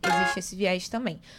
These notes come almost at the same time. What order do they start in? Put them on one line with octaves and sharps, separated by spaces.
F4 C5 G#4 C#5